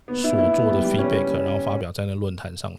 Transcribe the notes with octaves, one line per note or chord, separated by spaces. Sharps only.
B3
E4
E4
B3
G3
G3
C#4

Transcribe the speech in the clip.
所做的 feedback，然后发表在那论坛上。